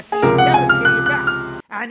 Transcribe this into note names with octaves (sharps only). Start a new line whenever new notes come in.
G#4
C#2 C3 F3 A#4
F#5
G#5
F6
F#6
F#6
F6